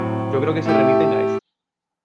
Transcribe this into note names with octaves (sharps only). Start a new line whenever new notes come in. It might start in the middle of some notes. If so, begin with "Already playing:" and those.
Already playing: A2 F#3 C4
A3 E4 G4